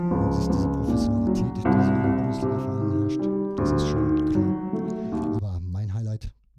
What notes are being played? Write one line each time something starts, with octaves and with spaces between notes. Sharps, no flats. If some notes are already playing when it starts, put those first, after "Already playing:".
Already playing: F3
C#2
C#2
A#2
F#3
C2
C2
C3
D#3
G3
D2
D#3
F#3
A3
D#2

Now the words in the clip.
Und siehst diese Professionalität, die so in einem Bundesliga-Verein herrscht. Das ist schon klar. Okay. Aber mein Highlight,